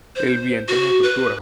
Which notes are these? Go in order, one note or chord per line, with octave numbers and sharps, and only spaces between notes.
C5
F#4
B4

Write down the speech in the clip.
el viento en las estructuras.